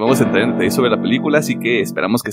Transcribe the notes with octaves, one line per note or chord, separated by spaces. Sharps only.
C#3 F#3 A#3 D4 E4 G#4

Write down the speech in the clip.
vamos a entrar en detalles sobre la película, así que esperamos que